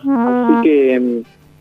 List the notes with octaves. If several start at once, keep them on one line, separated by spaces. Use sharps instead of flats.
C#4
A#3
B3
A#3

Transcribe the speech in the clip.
Así que mm,